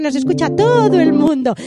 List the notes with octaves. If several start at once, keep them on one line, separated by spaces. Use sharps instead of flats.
C4
D3
F4
D3
C4
C4
G3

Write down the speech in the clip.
nos escucha todo el mundo.